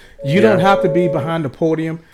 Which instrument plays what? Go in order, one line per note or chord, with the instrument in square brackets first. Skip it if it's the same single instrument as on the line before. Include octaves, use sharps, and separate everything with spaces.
[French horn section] B2 A3 A4 C#5
F#3 A3